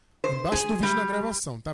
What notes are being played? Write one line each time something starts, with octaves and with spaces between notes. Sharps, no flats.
C5
G#4
G3